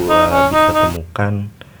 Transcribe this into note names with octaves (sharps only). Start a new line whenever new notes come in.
D#4
C#4
D#4
D#4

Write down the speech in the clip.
gue bisa temukan